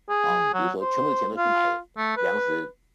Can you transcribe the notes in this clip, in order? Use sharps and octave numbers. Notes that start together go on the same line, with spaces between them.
G#4
F#3
C5
F4
A3
B4